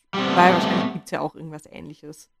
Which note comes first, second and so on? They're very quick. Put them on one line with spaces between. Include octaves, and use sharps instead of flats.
G3 C4 B3 A3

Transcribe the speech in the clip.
wobei wahrscheinlich gibt es ja auch irgendwas ähnliches.